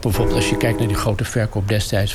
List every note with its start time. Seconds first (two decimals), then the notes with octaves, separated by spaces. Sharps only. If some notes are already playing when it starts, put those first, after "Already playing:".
0.13 G#2 E3 G3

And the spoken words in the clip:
Bijvoorbeeld als je kijkt naar die grote verkoop destijds...